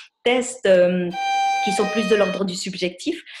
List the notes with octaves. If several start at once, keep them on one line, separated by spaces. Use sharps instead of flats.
G5
D#5